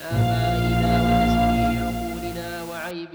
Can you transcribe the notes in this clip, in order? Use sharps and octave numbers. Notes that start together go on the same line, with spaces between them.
A#1 F5